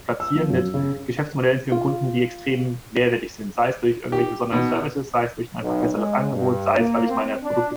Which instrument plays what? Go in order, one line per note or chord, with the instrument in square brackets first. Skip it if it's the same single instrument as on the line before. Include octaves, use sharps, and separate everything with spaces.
[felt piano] E6
F3
F#2
C#3
[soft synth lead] F4
[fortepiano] G4
B2
[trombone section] B1
G#3
G2
A#3
C4
D4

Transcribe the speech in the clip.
platzieren mit Geschäftsmodellen für den Kunden, die extrem mehrwertig sind. Sei es durch irgendwelche besonderen Services, sei es durch ein einfach besseres Angebot, sei es, weil ich meine Produkte